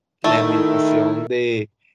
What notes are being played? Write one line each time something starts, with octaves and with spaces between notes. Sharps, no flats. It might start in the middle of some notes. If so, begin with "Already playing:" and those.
D#3 A3 E4